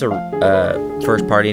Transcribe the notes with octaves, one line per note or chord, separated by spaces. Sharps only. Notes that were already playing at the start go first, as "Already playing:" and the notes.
Already playing: A3
F3 F5
D3 G#4
B4
D3 B4
D5
D2 G#4
G#4
D3
G#4
F#3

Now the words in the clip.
a uh, first party